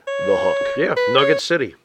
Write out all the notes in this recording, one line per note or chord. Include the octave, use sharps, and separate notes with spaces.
C#5
B4
C#5